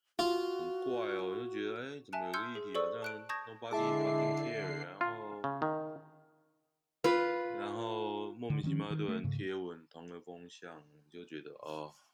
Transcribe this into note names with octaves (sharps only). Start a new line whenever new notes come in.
F4 F#4
E5 G#5 A5 F#6
C6 E6 F6 G6 G#6 C#7
G#4
A4 C5 D5 C#6 E6
A5 F#6 D7
A5 C#6 D#6 G6 G#6 A#6
D3 G#3 E4 E5 A5 D6 C7
F4
C#3
D#3
F4 B4
D3
D#3 F3 G#3 C#4
D#3
A3
G#2 C#3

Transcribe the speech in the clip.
很怪哦，我就觉得哎，怎么有个议题好像 nobody fucking care，然后，然后莫名其妙一堆人贴文同个风向，就觉得哦，